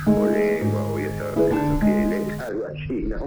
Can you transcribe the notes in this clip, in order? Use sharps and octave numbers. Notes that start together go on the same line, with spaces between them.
G#3 A3 D#4
G#2
E4 G#4 B4
D3 D4 A5
G#3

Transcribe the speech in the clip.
o lengua o había estado en filosofía y letras, algo así, ¿no?